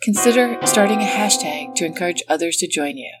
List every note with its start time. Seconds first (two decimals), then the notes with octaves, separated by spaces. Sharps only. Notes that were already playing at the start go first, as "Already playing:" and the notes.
0.16 E4 F#4 C5 D#5
0.61 B3 C4 D#4 F4 G4 G5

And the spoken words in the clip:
Consider starting a hashtag to encourage others to join you.